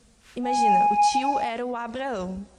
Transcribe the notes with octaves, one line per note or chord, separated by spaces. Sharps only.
G#5